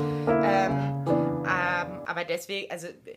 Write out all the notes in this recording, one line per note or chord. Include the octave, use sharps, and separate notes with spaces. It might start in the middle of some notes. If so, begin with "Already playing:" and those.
Already playing: D3 A#3
A#3 E4
C#3
E3 B3 D4